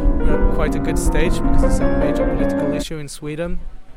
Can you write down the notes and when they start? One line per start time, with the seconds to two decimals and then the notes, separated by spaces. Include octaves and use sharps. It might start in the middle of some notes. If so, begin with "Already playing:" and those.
Already playing: D#2 D3 G3 B3 C#4 E4 B4 C#5
0.10 D#2
0.20 A#4
0.29 G3 B4
0.49 F1
0.67 C#3
0.86 F3
1.06 E2
1.25 F1
1.44 C#3
1.63 G2 C4 C5
1.81 F3 C#4 C#5
2.01 A#3 D4 D5
2.19 D3 C4 C5
2.39 G2 C#4 C#5
2.58 F3 D4 D5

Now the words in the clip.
we're at quite a good stage because it's a major political issue in Sweden.